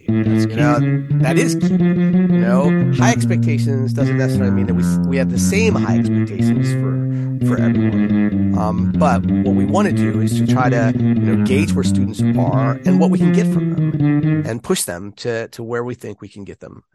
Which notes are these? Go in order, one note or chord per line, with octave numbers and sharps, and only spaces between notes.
A2
A2
D3
C#3
D3
D#3
E3
F3
F#3
F3
F3
F#3
F3
F#3
F3
C3
B2
A#2
C3
G2
F2
F#2
F#2
A2
A#2
A2
A#2
C3
B2
A#2
A2
G#2
G#2
G2
F2
F#2
F2
F#2
F#2
G2
G2
G#2
A2
A2
A#2
B2
C#3
C3
B2
B2
A#2
A2
G#2
G2
F#2
G2
A#2
B2
C#3
C3
F#3
F3
E3
D#3
D#3
D3
D#3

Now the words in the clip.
Right. That's key. You know, that is key. You know, high expectations doesn't necessarily mean that we we have the same high expectations for for everyone. Um, but what we want to do is to try to you know gauge where students are and what we can get from them, mm-hmm. and push them to to where we think we can get them.